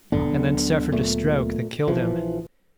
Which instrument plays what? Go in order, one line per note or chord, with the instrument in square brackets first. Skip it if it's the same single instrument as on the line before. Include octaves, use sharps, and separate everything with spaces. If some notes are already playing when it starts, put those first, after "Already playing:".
[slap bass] D1 F#2 B3 [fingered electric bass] D3
[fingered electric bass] A#2 A3
A#1 E3 F3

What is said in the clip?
and then suffered a stroke that killed him.